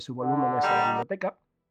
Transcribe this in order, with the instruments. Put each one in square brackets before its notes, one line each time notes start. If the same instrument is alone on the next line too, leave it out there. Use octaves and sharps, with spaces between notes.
[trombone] D3 [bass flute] F#5
[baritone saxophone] G3 [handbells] D#5 A#5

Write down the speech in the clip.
sus volúmenes en la biblioteca.